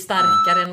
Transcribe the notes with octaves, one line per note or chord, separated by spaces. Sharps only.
E6